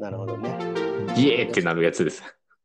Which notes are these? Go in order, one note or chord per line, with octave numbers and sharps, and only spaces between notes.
A2
F4
F3 A#3 G4
F4 A4
A2 G4 A#4
F3 A#3 F4 A4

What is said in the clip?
なるほどね。ギエーってなるやつです。